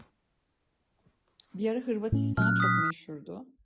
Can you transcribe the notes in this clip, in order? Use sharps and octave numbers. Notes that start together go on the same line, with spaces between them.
A2 A3 C#4
A#2 F#3 C#4 F6 F#6
D#6 B6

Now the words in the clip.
Bir ara Hırvatistan çok meşhurdu.